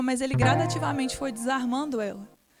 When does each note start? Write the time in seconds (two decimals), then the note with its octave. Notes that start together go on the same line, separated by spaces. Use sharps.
0.34 C3
0.42 A#2 D#3 C4 F4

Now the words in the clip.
mas ele gradativamente foi desarmando ela.